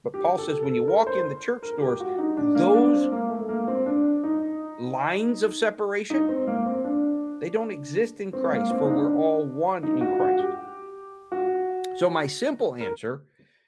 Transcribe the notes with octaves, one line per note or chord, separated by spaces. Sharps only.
G4
A4
A4
A#4
C5
A#4
G4
F#4
D#4
D4
A#3
D4
C4
A#3
A3
A#3
C4
D4
D#4
D#4
C4
A#3
C4
D4
C4
A#3
C4
D#4
D4
D#4
F#4
F#4
G4
F#4
A#4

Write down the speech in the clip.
But Paul says when you walk in the church doors, those lines of separation they don't exist in Christ, for we're all one in Christ. So, my simple answer